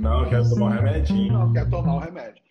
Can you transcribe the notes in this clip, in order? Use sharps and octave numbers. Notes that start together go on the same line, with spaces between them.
D2
A#2
G#3
G#2
C#2
G3
A#2
B1
E3